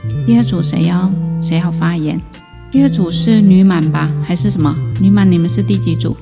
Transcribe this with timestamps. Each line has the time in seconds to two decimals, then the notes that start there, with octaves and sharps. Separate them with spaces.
0.03 A2
0.15 D3
0.22 C3
0.39 C3
0.57 D3
0.76 E3
0.94 F3
1.12 E3
2.76 E3
3.85 D3
4.39 C3
4.58 A#2
4.76 C3
4.84 A#2
4.92 A2
4.99 A#2
5.49 A#2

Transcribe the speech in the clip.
第二组谁要谁要发言？第二组是女满吧，还是什么？女满，你们是第几组？